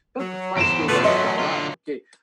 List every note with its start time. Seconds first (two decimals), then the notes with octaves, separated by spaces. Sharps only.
0.20 F#3
0.57 E2 C5 D7 E7
0.88 B2 D3 A3 F4 B4
1.03 F#3 A3 C#4 D#5 C6
1.39 D3 F4